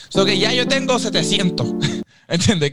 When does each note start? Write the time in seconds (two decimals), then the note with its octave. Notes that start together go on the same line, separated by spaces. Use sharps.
0.15 D3 G3 C4 E4 G4
0.64 F3 G#3 C4
1.13 E3 A3 D4 F#4 A4
1.63 F#3 A3 D4 F4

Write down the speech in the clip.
So que ya yo tengo 700, ¿entiendes?